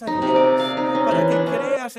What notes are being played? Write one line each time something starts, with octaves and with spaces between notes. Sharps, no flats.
D#4
C3
D5
F5
D#4
C#4
E3
D4
C#4